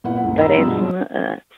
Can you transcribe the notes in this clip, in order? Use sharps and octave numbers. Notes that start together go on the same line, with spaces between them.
A#2 E4 B4 F#5
G1 C#2
A#5 B5 E6
F3 G3 B3 C4 D4 F4
G#2 B2 G#3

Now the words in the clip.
parece-me, uh,